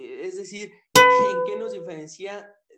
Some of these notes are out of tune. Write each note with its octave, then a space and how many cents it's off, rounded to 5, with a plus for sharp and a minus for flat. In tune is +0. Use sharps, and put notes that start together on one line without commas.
B4 +25